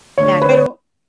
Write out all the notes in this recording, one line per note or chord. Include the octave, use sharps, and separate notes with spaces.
D3 A3 D4 C#5
B4
C#5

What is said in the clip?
Claro. Pero